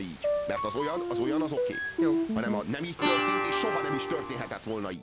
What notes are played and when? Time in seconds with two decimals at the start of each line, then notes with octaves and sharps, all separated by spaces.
0.24 D5
0.56 C#6
0.80 B5
0.96 F4
1.26 D#4
1.57 B4
1.72 G#6
1.98 E4
2.29 A3
2.46 G#3
2.99 A#2 D4 G4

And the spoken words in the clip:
így. Mert az olyan, az olyan az oké. Jó. Hanem a nem így történt, és soha nem is történhetett volna így.